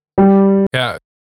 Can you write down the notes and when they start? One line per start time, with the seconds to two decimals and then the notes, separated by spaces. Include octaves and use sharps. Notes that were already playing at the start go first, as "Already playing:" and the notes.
0.18 G3